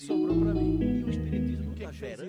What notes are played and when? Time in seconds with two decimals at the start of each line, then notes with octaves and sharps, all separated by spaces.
0.10 D#4 F#4
0.30 G#1 G#2 E3 E4 G#4
0.55 D#4 F#4
0.81 G#3 B3
1.07 D#2 D#3 A#3
1.32 G#3 B3